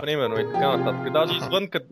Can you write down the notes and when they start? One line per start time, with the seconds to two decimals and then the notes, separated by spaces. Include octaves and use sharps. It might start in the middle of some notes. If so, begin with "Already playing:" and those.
0.24 A#4
0.35 A#2 G#4
0.54 F3 G4
0.72 C3 F4